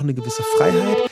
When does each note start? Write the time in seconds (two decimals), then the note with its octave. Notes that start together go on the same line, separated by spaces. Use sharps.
0.17 A4
0.67 B3